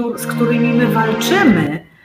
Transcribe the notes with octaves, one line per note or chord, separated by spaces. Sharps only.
D#3 A#3 C5
A#4
G#4
F#4
A#2 G#3 F4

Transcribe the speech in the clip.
z którymi my walczymy,